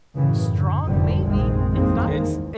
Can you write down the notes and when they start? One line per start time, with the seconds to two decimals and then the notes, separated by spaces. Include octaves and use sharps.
0.15 F#2 A2 C#3 E3
0.53 D3
0.85 F1 D#2 A2 D3 G3 C4
1.25 A#1 F#2 D#3 G#3 C4
1.72 E2 G2 D#3 G#3 A#3 C4
2.22 E2